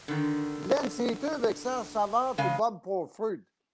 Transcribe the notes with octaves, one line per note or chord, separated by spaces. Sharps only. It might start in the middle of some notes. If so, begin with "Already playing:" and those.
D3 D#3
C#3 G#3 F5 G#5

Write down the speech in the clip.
Glenn Sainteux avec Serge Savard puis Bob Porford.